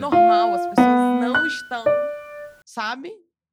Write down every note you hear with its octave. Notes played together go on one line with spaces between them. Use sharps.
F4
B3
F#6
D5